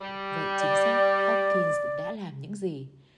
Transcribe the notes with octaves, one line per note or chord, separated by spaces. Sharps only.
G3
D5